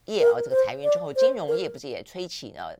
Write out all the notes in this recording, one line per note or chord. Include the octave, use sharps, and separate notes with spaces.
A#4
C5
D5
C5
A#4